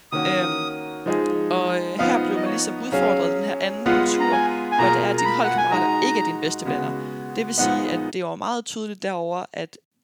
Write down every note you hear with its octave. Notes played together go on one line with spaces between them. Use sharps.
D#3 A#3 C#4 F#4 D#6
F3 G#3 D#4 G#4
F3 B3 D#4 F5
D#5
C#5
F#3 C#4 G#4 F5
G#3 B3 F4 F#5
A#5
G#5
G#5
B2 A#3 F4 G#4 A#5
A#5
B5
F#5
G#5
G#3 D#4 F#4 A#5
C#3 G#3 B3 F#4
A#2 F3 G#3 B3 D#4 F#5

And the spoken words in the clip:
Øhm, og øh, her blev man ligesom udfordret den her anden kultur, hvor det er, at dine holdkammerater ikke er dine bedste venner. Det vil sige, at det var meget tydeligt derover, at